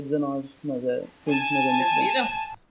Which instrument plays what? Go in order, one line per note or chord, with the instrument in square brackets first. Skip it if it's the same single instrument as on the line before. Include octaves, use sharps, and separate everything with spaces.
[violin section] G#5 A5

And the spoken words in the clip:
19, mas é. Sim, mas é Vocês muito bom. viram?